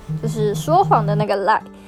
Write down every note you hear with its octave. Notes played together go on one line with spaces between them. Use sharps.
D#3
D#3
D#3
D#3
D#3
D#3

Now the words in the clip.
就是说谎的那个 lie。